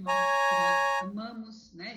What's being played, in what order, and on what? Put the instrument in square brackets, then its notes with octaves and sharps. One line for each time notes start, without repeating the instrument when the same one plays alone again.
[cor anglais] C#5 [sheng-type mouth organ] G#5 A#5